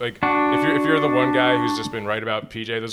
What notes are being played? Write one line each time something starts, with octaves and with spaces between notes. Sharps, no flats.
D4 F#4